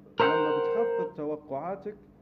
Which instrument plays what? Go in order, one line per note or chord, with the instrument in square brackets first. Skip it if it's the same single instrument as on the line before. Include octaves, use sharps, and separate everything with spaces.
[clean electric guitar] A#4 C5 E5 F#5 G5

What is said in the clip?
لما بتخفض توقعاتك